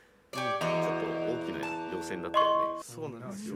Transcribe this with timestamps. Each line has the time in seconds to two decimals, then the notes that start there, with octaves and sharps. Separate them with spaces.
0.33 G4 C#5 D5
0.61 E2 F#4 D#5 E5
1.63 A5
2.34 D#5 C6 C#6